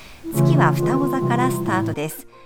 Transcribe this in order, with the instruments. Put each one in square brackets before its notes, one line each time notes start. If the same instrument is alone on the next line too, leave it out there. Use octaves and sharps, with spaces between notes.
[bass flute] E4
[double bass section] C#3 E3 A3 C#4 [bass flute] F4
[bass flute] F4
[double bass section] D#3 G#3 B3 [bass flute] F4
[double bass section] C3 E3 G3
[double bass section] A2 [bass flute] E4